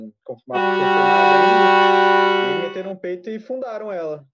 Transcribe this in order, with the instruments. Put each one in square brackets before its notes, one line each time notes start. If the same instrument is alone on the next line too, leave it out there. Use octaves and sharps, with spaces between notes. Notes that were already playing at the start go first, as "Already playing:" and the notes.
[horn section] G3 F#4